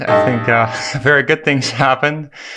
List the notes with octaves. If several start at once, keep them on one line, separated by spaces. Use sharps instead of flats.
G2 D#4 A4 D#5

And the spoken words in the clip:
I think uh, very good things happened.